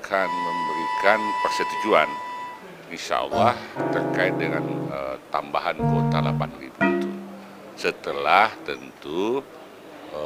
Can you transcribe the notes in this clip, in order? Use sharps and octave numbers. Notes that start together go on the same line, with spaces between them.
A5 B5
F2 A2 D5 F5 A#5
C#3 E3 F#3 C4 D4 D#4
A#1 D3 A#3
G3 C#4 F4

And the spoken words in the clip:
akan memberikan persetujuan, insya Allah terkait dengan eh, tambahan kuota 8.000 itu. Setelah tentu